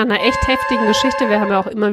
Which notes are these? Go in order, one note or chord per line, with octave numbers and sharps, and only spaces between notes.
C5 C#5 A5 C6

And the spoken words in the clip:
einer echt heftigen Geschichte. Wir haben ja auch immer